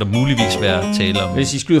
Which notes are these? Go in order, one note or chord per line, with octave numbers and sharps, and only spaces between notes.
D5 A5 C#6
F#2 C#4 E4 G5 B5 C6
D2 A#5
G3
G#3 D#4
C5 F5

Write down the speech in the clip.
der muligvis være tale om... Hvis I skyder